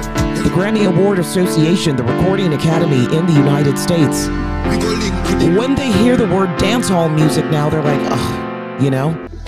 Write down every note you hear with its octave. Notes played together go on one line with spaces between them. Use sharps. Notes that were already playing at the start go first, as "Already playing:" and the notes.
Already playing: D3 A3 E4
D3 A3 E4
D3 A3 E4
D3 A3 E4
D3 G3 D4 F4
D3 G3 D4 F4
D3 G3 D4 F4
D3 G3 D4 F4
C3 F3 C4 F4
C3 F3 C4 F4
C3 F3 C4 F4
C3 F3 C4 F4
B2 A3 C4 F4
B2 A3 C4 F4